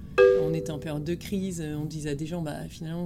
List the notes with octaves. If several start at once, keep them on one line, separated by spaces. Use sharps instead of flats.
G4 B4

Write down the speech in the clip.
Euh, on était en période de crise, euh, on disait à des gens, bah, finalement,